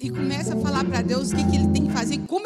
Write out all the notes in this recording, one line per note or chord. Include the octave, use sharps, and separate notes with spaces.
B2
F#3
B2
A3
F#2
F3
F#2
F3
G#3
F2
F2
D#3
D#4
F#3
D#3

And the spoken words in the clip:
E começa a falar para Deus o que, que ele tem que fazer e como